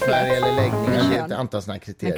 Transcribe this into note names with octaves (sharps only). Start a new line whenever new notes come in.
C5
G5
C5
G#4
A1
G#3
B2
F#2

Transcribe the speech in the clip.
hudfärg eller läggning, Eller ett antal sådana Men kriterier.